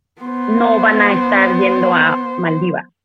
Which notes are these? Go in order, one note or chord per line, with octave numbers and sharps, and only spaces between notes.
B3 C5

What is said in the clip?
no van a estar yendo a Maldivas,